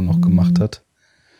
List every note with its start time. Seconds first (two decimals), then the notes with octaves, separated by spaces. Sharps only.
0.09 E3
0.17 F3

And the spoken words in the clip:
noch gemacht hat.